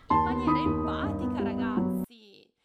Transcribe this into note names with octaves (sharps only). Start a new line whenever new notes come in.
D#2 A5 C6
B3
D#3 B5 D#6
D#2
D#4
G2
B3
G3
B3
F#3